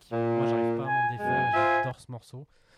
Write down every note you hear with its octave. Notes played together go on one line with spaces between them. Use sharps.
A#2
G#5
F#2 B2 G#3 G#5
F4 C5 E5